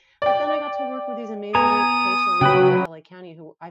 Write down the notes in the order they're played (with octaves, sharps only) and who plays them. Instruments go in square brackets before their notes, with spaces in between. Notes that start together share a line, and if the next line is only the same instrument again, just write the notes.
[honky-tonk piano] D5 G5
[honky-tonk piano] B3 [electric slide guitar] G#5 A#5 [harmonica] D#6
[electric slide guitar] C#3 B4 [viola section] F#3 [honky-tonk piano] G5 F#6